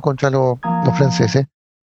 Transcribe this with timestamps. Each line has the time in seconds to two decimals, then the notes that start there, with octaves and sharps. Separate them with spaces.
0.63 F3 A#3 F5 A#5 D#6 G#6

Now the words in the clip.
contra los franceses,